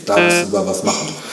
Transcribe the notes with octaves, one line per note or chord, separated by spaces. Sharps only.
F3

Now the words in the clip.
Da müssen wir was machen.